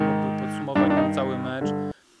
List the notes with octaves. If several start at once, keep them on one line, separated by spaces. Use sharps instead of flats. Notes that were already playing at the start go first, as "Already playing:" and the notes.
Already playing: G#2 D#3
G2 D#3 D4
D4
D#4
G2 D3